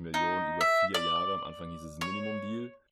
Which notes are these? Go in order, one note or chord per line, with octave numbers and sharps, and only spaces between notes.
D#4
E5
D5
C#5